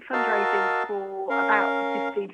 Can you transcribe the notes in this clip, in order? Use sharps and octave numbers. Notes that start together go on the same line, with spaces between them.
F#4 A#4 D#5 F5 A5 E6
C#4 A#4 F5